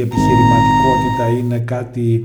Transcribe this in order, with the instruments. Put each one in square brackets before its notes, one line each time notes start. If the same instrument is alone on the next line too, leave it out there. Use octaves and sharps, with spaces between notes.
[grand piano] G#1 [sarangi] A#5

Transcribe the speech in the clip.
επιχειρηματικότητα είναι κάτι